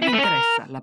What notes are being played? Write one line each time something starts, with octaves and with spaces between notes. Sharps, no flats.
E4
B4
A3
C#4
A#4